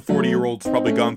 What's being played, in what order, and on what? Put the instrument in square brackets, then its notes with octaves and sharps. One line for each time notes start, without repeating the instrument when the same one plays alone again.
[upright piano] F#3 A3
C4 D#4
A3 C#4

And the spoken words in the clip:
forty year old's probably gone